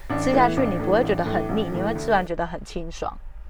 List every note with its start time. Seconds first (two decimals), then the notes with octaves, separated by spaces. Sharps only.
0.10 A1 D4
0.32 A2 E3 B3
0.57 A1 D4
0.79 A2 E3
1.02 A1
1.26 A2 E3
1.49 A1
1.72 A2 E3
1.95 D2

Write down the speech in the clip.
吃下去你不会觉得很腻，你会吃完觉得很清爽。